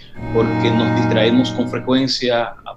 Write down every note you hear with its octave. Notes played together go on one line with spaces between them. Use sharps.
F#2 A#2 D#4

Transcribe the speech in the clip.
porque nos distraemos con frecuencia,